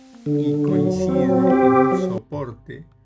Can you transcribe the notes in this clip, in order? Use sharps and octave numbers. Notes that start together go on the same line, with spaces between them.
D3
F#3
C4
G4
F#3